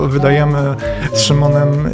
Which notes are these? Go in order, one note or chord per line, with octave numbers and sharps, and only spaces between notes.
F#3 F#5
D3
C#3
D3
C#3
A2
A2 D5
G#2
B2
A2 C#5
G#2
B2
B2 D5
B2